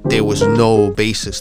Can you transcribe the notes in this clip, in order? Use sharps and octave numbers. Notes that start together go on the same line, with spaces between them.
D3 F3 G#3 C4 G4
A#4
G#4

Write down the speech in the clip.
there was no basis.